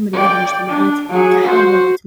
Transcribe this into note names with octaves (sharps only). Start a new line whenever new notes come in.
D5 G5
D4
F#3 G#4
F#4 C5